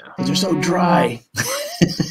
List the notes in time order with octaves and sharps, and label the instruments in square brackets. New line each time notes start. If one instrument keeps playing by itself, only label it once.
[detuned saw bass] F#3
[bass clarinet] F3